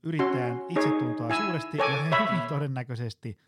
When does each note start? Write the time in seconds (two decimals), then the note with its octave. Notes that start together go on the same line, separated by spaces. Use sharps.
0.19 C#4 F#4 C6
0.76 D#4 G#4 C#5
1.30 E4 G#5 E6
1.78 A4 C#5 G#5 D6
2.12 C#5 E5 B5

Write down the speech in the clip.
yrittäjän itsetuntoa suuresti ja he hyvin mm. todennäköisesti